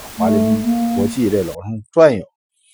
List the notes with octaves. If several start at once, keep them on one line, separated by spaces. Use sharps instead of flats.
A3
A#3